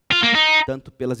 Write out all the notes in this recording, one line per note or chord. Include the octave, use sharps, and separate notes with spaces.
F4
A#3
D#4